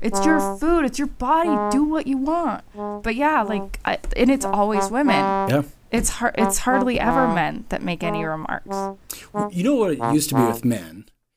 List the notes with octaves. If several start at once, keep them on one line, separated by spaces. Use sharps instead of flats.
G3
G#3
G#3
G3
G3
G3
G3
G3
G3
E3
G#3
G3
G#3
A#2
A#2